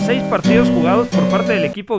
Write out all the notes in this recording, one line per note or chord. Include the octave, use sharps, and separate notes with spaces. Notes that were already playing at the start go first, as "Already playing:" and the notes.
Already playing: C3 D#3 G3
A#2 F#3 B3 B4
A#2 F#3 B3 C5
C#5
D5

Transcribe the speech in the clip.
seis partidos jugados por parte del equipo